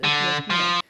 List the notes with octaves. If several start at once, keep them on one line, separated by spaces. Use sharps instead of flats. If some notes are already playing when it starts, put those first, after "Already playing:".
D3
F3